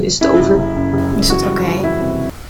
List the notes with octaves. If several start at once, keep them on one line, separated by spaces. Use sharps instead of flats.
F#2 E4
F#1
F#1
F#2
F#1
F#1
E3 F#4
G3
E3
E3 E4
C3